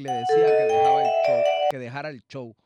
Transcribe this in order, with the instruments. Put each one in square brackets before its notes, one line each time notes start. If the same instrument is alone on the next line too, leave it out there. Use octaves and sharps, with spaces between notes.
[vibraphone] F#5
A4
D#5
G5
F#5
E5
D5
F#5